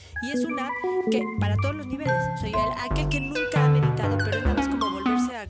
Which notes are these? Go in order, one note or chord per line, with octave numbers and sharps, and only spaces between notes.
G#5
B3
D6
B5
F#4
A3
C6
G2
D6
C#4
C3 E3 C5 A5 G6
A#1 F#2 C3
G#1 B3 E5 C6
G1
E7
B4
D3
B2
G2
F#6
C5
C#2
C#4
C6
B3